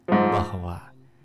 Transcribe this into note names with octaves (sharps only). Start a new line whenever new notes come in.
G#2 F3